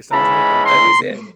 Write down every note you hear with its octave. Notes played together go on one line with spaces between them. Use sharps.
G#2 E3 G#3 C#4 A5 B5
A#5 C6